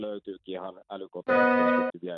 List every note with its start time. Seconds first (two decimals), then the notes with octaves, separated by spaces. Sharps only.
1.29 B3 C5 D#5 F#6